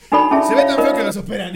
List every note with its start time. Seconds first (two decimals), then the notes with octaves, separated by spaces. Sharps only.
0.12 D4 D#4 F#4 A4 D5 B5
0.31 C#4 E4 G#4 E5 A5
0.58 C#5 D5 F5
0.78 D#4 F4 A#4 C5 D#5 F5